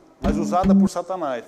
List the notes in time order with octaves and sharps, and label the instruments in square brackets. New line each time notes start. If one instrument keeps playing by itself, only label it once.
[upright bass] G#3 D4
G3